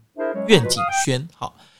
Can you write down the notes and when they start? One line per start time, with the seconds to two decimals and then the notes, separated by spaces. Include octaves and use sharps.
0.17 D4 E4 G#4 A#4 C5 E5
0.33 F#3 G#3 C#4 C#5
0.49 G3 B3 D#4 C#5
0.63 B2 F3 F4 B4
0.76 F5 D#6
0.88 G5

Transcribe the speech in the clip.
苑景轩，好。